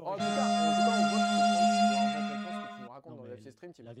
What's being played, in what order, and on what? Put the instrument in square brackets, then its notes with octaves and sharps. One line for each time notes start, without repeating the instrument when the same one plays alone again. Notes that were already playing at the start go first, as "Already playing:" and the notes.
[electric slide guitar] G#3 [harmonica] F5